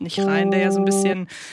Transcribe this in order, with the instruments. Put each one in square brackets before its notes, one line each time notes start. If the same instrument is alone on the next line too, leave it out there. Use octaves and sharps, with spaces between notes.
[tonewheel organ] G3